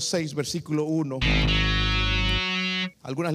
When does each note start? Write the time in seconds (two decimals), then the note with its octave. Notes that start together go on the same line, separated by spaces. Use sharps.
1.22 G#1 B2
1.49 F#3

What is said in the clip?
6, versículo 1. Algunas